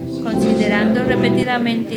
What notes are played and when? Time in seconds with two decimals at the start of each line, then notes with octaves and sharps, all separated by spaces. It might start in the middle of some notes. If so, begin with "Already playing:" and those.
Already playing: E2 C3 E3
0.30 C2 A#2 F#3 A3 C4
1.04 E2 B2 G3 B3 E4